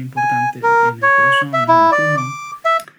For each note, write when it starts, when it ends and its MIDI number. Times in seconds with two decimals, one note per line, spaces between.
0.17 0.49 80
0.63 0.89 70
1.02 1.42 73
1.53 1.64 76
1.68 1.91 64
1.92 2.16 74
2.17 2.51 86
2.65 2.77 76